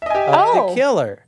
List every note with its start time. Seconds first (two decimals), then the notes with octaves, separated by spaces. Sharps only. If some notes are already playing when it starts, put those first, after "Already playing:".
0.02 E5
0.06 D#5
0.10 G#5
0.15 G4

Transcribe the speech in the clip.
of Oh. the killer.